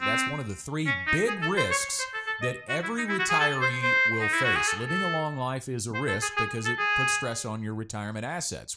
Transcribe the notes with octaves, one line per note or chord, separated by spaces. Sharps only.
C4
C#4
D#4
G#4
A4
C5
C#5
C5
A4
A4
D#5
F#4
E4
D#4
E4
F#4
G#4
A4
C5
C5
D#4
E4
F#4
G#4
A4
A4
C5
A4
G#4
G#4
A4
G#4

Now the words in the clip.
That's one of the three big risks that every retiree will face. Living a long life is a risk because it puts stress on your retirement assets.